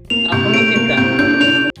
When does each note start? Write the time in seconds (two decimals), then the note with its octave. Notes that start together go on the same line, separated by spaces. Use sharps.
0.10 A#3 F7
0.32 C3 C4 G6
0.54 A3 D7
0.76 A#3 D7
0.97 C3 C4 G6
1.19 D3 D4 G6
1.40 D3 D4 F7